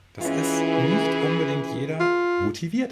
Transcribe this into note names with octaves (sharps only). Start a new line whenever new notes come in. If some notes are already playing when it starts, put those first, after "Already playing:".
E3 C#4 F4 G#4 B4
F4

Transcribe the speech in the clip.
Das ist nicht unbedingt jeder motiviert.